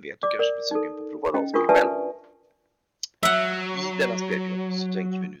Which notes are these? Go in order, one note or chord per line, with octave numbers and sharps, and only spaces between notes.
D5 D6
A#4 D5
D#4 A4
C#4 D#5 G5
D4 F4 F#4 A#4 C#6 D#6
G4 B4 D5 E5 G#5 A5
F#3 E5 F#5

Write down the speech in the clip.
vet, du kanske blir sugen på att prova rollspel själv. I denna spelgrupp så tänker vi nu